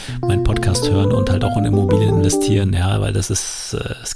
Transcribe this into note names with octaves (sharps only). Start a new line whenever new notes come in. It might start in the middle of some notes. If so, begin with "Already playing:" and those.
B2
B2 F4
B2
A3 F4
B2
B4
D4 A4
A3
B4
B3 C5
B3
A2 F5
D4
B3 G4
E3 A4 B4
E3
G4
D4 A4
D4 G4
A2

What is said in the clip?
meinen Podcast hören und halt auch in Immobilien investieren, ja, weil das ist, äh, es